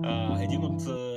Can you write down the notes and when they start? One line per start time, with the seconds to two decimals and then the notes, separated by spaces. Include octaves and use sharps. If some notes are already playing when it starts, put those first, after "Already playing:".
Already playing: E3
0.10 G2
0.29 G2
0.49 E3
0.68 E3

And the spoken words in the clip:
един от